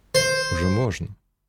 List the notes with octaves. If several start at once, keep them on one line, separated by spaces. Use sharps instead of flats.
C5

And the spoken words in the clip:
Уже можно,